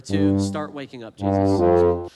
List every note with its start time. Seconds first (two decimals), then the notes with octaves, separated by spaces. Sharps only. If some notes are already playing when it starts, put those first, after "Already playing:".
0.10 G2
1.21 G2
1.57 F2